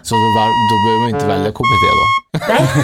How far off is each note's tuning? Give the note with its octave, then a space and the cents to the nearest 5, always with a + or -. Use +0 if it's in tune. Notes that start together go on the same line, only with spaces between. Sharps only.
A#5 +35
D3 -40
C#6 -35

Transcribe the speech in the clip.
Så då, då behöver man inte välja KPT då? Nej,